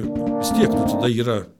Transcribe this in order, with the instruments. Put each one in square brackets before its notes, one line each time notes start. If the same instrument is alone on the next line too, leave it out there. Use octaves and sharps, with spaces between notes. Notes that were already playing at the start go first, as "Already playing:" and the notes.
[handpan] A#3 D4
A#3 D4
A#3 D4
A3 C4
A#3 D4
C4 D#4
A#3 D4